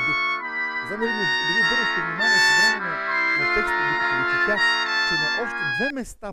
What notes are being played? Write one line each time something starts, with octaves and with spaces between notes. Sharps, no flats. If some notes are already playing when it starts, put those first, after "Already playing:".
Already playing: A3 D4 F4 C#6
A#3 D#4 G4 B5
B3 D#4 F#4 A#5
A3 C#4 F4
G#3 C#4 F#4 A5
G3 C4 E4
C6
A3 D4 F4
A#5
A3 C#4 F4
A5
A3 C#4 F4 A#5
A5
A#3 C#4 F4
G#5